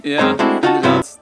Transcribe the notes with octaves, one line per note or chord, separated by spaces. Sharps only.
F#2 G#3 C4 C#5 A#5
G#3 A3 C4 D4 E4 F#4
D#4 F4 F#4 D#5 F#5 A5
G2 C3 F3 B3 E4 F#4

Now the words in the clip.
Ja, inderdaad.